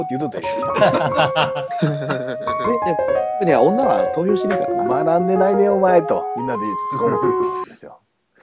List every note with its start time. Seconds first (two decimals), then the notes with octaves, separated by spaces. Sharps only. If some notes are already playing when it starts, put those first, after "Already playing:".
Already playing: F#5
0.43 C#5 A#5
0.62 D#6
0.70 C#6
0.77 C5 C6
1.12 C#6
1.69 F5
1.79 D#5
2.47 C#6
2.64 C6
2.82 G#5
2.99 C5
3.08 C#5
3.15 D#5 F#5
3.49 C#5
3.83 C5
3.97 C#5
4.07 C5
4.29 F#4
4.40 D#5
4.51 C#5 F5
4.68 F4
4.86 F#4
5.20 F#4
5.36 G#4
5.53 A#4
5.70 C5
5.87 G#4 D#5
6.04 F5
6.21 F#5
6.38 A#5
6.55 C6
7.01 A#4
7.12 G#4
7.23 F#4
7.40 F#4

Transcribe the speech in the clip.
って言うとったらいいでも、僕には女は投票しねえからな。学んでないね、お前と。みんなで突っ込むという話ですよ。